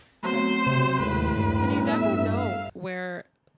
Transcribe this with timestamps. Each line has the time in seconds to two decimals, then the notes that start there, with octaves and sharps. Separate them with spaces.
0.23 F#3 A3 B3 C4 C5
0.67 C3 F#3
1.00 D#2 A2 G#3 B4
1.38 G2
1.86 B3 E5
2.36 F5